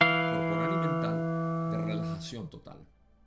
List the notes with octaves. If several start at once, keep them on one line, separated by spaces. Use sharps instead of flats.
E3 F5